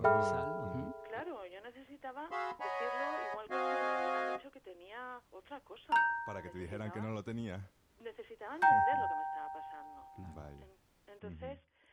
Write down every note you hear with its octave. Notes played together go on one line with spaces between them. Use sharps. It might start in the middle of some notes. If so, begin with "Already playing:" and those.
G#4 A4 E5 G5 B5 F6
F#4 G#4 F5 B5 C6 E6
C#5 D#5 F#5 G#5 A#5 B5
C4 F#4 D#5 F5 G#5
A#5 G6
G5 A#5 G6